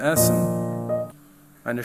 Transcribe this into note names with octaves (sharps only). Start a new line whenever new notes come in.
A#2 F3 D#5
D#5